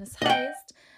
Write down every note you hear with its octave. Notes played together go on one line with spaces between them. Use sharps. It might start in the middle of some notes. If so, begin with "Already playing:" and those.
D#5 F#5 G5